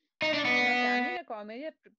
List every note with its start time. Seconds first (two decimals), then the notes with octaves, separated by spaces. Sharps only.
0.22 D#4
0.34 D4
0.45 B3